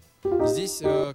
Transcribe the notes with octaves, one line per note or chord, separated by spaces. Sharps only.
G4
F4
D#4 G4
D#4 G4